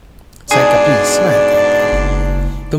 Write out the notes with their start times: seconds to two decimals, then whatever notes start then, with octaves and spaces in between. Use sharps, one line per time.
0.51 G#2 B2 D4 G#4 D5
1.92 F#1